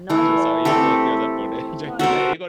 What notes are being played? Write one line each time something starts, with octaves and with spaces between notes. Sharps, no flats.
E3 A3
A3 C4 G4 A4
F#4 A4 A#4 C5